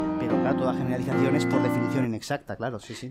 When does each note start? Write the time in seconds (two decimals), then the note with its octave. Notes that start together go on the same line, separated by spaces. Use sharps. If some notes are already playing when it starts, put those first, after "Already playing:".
Already playing: F2 D#3 G3 D#4
0.30 G2 F3 C4
1.11 A#2 F3 C4
1.53 D4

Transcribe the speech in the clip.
pero claro, toda generalización es por definición inexacta, claro, sí, sí.